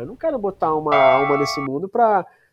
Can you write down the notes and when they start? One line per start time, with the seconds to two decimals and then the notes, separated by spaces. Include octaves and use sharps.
0.92 E5 F5 G5 C#6 D6 C#7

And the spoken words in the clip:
Eu não quero botar uma alma nesse mundo pra